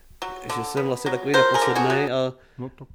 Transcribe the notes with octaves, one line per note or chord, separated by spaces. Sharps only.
F#3
D3
B3
F#3
F#3 A#4 C5
G#4 A#4
D3
F#4 G#4
F#3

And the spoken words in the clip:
že jsem vlastně takový neposednej a, no